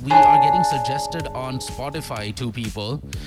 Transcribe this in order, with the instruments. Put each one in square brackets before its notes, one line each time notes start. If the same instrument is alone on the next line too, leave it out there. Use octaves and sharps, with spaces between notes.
[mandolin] D4 G#4 C#5